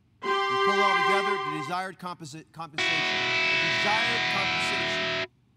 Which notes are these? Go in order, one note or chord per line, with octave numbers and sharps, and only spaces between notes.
G4 C6
E4 F#4